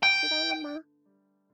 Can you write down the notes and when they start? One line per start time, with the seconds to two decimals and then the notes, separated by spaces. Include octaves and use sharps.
0.03 G5